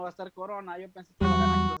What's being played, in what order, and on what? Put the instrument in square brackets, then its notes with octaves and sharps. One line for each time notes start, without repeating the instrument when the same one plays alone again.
[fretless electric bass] E2 F#3 [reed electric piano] G3 [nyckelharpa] F#4